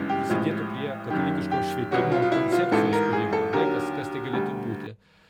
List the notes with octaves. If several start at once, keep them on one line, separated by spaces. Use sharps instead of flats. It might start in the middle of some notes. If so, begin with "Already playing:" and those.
Already playing: G1 F#2 C#3 E3 G#3
G4
A1 A2 F3 G#3
F#1 F#2 D#3 G4
G4
C2 B2 F#3 F#4
F4
F4
E4
F4
A1 G#2 E3 A4
A#4
G#4
A4
D#2 D3 F#3 A#4
D2 D3 G3